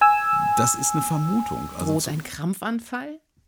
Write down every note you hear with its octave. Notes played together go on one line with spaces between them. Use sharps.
G#5 E6